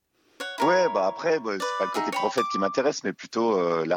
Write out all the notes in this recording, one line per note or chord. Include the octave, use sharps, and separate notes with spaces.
C#5 F#5
E4 A#4 C#5
B4 D5
D#4 F#4 G#4 E5
C#5 G5 B5
D6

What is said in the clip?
Ouais, bah après, bah, c'est pas le côté prophète qui m'intéresse, mais plutôt euh, la